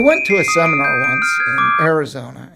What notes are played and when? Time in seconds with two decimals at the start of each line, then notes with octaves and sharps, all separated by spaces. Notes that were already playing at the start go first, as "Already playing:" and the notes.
Already playing: D7
0.11 D#7
0.30 C7
0.48 D#6
0.66 D7
0.84 G6
1.04 D7
1.22 F6
1.40 G#6
1.58 D6